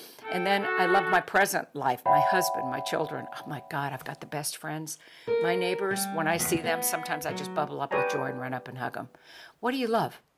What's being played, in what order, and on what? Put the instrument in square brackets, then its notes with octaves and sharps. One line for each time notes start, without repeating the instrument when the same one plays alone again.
[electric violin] A4 G5
F#4 A4
[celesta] C#5 E5 F#5 G5 B5
[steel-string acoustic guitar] A#4
G3
E2
B3
F#3
[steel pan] G4 B4 C#5 D5 G#5 A#5